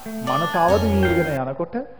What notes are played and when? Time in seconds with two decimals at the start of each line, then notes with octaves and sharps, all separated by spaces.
0.06 A3
0.27 D4 D5
0.54 G#5
0.68 F2 C#4 A#4
1.03 E3 F5 G5